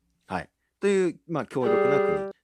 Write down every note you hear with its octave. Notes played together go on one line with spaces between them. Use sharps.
G3 G#4